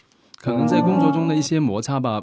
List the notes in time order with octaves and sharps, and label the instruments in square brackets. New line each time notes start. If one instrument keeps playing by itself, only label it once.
[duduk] A#2
A#3
D4
F3
C#4